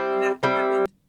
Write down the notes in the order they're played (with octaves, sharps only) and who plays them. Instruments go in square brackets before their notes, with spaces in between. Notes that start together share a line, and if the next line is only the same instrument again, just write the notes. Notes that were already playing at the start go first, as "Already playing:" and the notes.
Already playing: [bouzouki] G3 C4 E4
G3 C4 E4